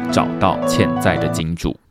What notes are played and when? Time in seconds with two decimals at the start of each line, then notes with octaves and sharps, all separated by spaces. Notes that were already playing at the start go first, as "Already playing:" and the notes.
Already playing: A2 E3 B3 E4 F#5
0.09 E5
0.52 D5
0.62 C#5
0.96 F#5
1.06 E5
1.16 D5